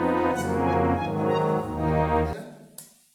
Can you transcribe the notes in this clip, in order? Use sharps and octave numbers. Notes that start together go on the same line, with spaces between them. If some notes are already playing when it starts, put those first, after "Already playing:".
Already playing: F2 F3 B3 D#4
F2 C#3 F#3 A#3 F#5
G#5
G#2 D#3 F#3 G#5
A#5
D#2 D#3 A#3 D#4
D#5